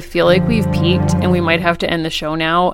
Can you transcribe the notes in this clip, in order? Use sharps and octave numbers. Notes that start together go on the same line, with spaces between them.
F#2 D3 F3 G3